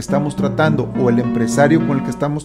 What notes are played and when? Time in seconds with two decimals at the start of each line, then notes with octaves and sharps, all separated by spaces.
0.08 F#3 G3
0.38 A#2 G3
0.66 A#2 A3
0.95 G3 A#3
1.24 F#4
1.52 C3
1.80 F#3